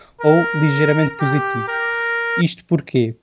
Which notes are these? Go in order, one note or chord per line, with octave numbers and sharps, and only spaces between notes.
A#4
G4
A#4